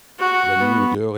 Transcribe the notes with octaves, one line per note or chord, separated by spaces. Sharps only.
F#4
B3